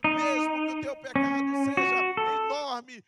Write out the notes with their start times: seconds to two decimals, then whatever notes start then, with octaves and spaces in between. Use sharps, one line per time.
0.04 D#4
1.16 C#4
1.77 F#4
2.17 A4